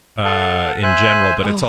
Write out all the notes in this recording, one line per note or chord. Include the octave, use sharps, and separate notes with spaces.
A4 F5 F#5 A5
C5 E5 G#5 F#6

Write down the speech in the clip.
uh, in general, but it's Oh.